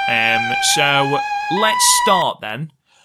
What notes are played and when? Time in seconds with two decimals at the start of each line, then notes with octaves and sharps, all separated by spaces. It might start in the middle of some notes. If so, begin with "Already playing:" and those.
Already playing: G5
0.74 G#5
1.57 B5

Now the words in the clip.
Um, so let's start then